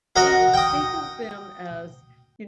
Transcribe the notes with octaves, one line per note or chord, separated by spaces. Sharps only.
F#4 A#4 D#5
G5 D#6